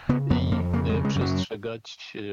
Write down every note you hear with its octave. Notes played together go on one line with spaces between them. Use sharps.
C#3 B3
F2 B3
F2 A#3
C#3 A#3
G#3
C#3
G#3
F#2
F#3